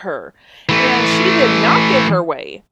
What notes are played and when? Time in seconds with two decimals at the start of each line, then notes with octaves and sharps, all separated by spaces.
0.69 E3 A3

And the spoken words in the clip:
her and she did not get her way